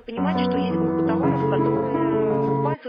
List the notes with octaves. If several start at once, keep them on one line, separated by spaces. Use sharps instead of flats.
F#2
B3
F#2
E3
E3
F#2
C#3
A3
E4
C#3
E4
A3
C#3
C#3